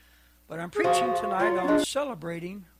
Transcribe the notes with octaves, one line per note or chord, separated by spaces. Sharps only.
G#4
F3 F#4
F#3 F4
C#4
G#3 D4